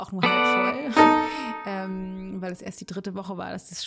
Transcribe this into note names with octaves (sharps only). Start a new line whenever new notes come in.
B3 A4 D5 F#5
D#4 A4